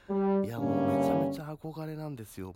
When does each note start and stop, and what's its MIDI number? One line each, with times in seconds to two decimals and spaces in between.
0.10 0.41 55
0.58 1.35 43
0.58 1.35 50
0.58 1.35 55
0.58 1.35 57
0.58 1.35 58
0.58 1.35 61